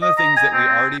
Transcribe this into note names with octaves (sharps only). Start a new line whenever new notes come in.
D#5
A#5
G#5
C4